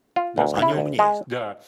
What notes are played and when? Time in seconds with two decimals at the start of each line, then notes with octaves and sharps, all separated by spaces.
0.16 F4
0.38 D2
0.62 E4
0.78 D2
0.99 G#3